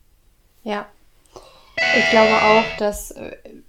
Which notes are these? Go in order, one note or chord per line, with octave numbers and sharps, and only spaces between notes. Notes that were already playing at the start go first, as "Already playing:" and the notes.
E5 F#5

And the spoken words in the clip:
Ja. Ich glaube auch, dass äh,